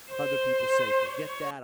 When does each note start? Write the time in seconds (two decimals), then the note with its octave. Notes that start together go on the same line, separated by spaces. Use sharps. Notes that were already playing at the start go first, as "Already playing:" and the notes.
0.12 C5
1.14 C#5